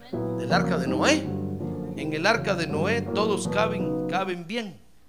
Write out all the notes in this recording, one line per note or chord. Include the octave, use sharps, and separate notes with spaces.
A#2 F#3 B3 E4
F2 C#3 F#3 A#3 C#4
G2 E3 G3 C4 D#4
G2 D3 F#3
F#2 D3 F3 A#3
C3 D#3 G#3 C4 E4
E2 C#3 F#3
G2 D3 F#3 A#3
A2 F#3 A#3
E2 B2 F#3 B3
C#3 F#3 B3 D#4
G3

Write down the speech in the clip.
Del arca de Noé. En el arca de Noé todos caben, caben bien,